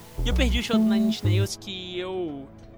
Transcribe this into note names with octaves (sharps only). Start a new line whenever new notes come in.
E1
B1
A3
G#2